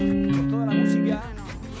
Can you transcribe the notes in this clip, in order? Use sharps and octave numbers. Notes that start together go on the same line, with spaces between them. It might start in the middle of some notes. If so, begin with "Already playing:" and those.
Already playing: G3 C#4
C#3
F3 G#3 C#4